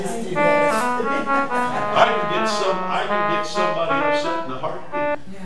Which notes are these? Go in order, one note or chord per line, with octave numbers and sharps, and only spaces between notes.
D4
A3
B3
C#4
C#4
B3
G#3
A3
G#3
F#3
G#3
G#3
C#4
D4
E4
D4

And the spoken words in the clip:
just do that. I can get some I can get somebody upset in a heartbeat